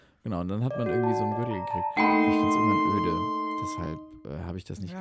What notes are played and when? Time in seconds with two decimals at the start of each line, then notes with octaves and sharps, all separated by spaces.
0.71 D5
0.86 F#4
1.03 A5
1.32 D5
1.51 A#5
1.71 A5
1.97 A3 A#3 D#4 F#5 G5 B5 C6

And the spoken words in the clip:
Genau, und dann hat man irgendwie so einen Gürtel gekriegt. Ich fand es irgendwann öde. Deshalb äh, habe ich das nicht Ja.